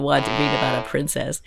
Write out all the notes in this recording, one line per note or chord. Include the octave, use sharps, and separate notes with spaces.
A2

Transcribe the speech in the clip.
want to read about a princess?